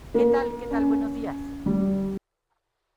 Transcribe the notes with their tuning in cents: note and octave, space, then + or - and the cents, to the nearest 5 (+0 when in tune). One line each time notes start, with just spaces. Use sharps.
A#3 +30
C#4 +20
G3 -15